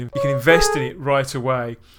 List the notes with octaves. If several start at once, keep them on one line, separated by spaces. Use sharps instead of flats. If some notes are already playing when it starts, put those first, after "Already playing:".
C#5
G#4 A4